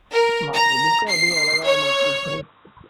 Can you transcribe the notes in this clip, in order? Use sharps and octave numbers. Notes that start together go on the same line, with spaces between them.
A#4
A#5
C7
C#5